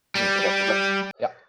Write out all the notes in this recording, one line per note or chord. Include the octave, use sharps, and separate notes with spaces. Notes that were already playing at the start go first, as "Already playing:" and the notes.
G3